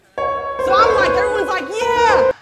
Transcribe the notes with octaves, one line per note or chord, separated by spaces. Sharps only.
C#5
C5
B4
C#5
C5
B4
A#4
B4
C5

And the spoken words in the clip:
So I'm like, everyone's like, yeah,